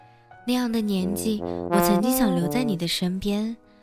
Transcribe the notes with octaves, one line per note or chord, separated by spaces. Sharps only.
F2
F2
F3
C4
D3